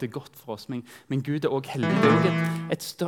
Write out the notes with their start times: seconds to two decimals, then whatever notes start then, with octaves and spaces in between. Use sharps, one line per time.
1.83 E3
1.90 G3
1.96 A3
2.03 A#2
2.10 E3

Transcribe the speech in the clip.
det er godt for oss, men, men Gud er òg hellig. Det er òg et, et,